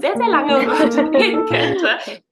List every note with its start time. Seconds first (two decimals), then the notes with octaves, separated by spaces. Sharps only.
0.15 A#3
0.32 D#4
0.49 A#3
0.66 A4
0.83 A#3
0.99 D#4
1.17 A#3
1.34 A4
1.50 A#2